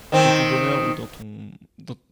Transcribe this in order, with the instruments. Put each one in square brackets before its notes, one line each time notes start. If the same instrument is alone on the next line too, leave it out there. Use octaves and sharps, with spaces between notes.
[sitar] D#3 C4